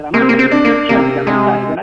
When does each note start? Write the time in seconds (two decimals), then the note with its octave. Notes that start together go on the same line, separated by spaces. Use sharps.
0.14 C3 A#3
0.22 C4
0.29 A#3
0.39 C4
0.51 D4
0.65 A#3
0.89 C3 A#3
1.26 C3 G#3